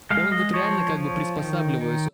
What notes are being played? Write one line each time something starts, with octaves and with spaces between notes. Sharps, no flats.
G#3 F5
D#5
F3 C#5
F3
D#3
D#3